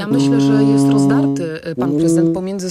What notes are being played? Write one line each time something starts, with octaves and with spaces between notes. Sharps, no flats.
C#3
B2
C#3
D3
E3